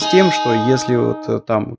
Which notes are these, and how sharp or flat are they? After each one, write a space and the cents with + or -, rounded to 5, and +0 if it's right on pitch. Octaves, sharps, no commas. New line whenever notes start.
D#4 +0 G#4 +25